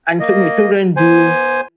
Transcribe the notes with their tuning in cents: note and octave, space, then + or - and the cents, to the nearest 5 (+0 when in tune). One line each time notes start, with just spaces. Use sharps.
A#3 -5 D#5 -10
B3 -25 C5 +0 G#5 +0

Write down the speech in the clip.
and you know, children do,